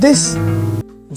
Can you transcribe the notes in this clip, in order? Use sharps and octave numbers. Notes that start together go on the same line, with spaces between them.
E3
A#3
G#2
B2